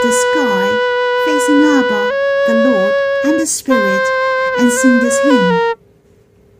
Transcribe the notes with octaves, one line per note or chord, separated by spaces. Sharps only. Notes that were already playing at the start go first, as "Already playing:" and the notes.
Already playing: B4
C#5
C5
C5
B4
C5
C#5
B4
A#4